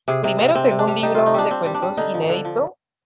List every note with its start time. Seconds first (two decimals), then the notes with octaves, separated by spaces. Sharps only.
0.08 C3 G#4
0.24 C3
0.40 C3
0.55 C3 C4
0.71 C3
0.79 D4
0.87 G3
1.03 G3 D#4
1.14 C3 F4
1.26 D#4
1.34 G3 D4
1.50 G3 C4
1.66 G3
1.74 D4
1.82 G3
1.97 D3 D#4
2.14 F3
2.29 D3
2.45 F3